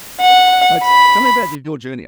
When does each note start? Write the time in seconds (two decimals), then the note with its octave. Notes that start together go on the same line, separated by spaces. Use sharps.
0.21 F#5
0.85 B5